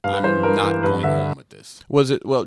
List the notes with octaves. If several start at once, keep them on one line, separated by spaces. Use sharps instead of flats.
G2 F5
B4
E3 C5
G2 A#4
E3
G2 B4
D3 E5